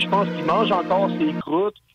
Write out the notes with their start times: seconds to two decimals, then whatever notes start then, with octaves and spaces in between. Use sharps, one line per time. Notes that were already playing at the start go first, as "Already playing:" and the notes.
Already playing: F3 A#3 D#4
0.09 B4
0.39 C5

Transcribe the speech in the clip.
Je pense qu'il mange encore ses croûtes.